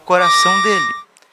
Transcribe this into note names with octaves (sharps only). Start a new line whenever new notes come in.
D6 A#6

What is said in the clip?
coração dele.